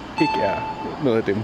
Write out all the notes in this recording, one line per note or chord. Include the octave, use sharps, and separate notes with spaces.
A5